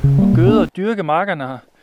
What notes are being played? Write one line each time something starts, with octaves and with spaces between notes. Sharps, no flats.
C#3
G3 A#3
B2
A#3 D4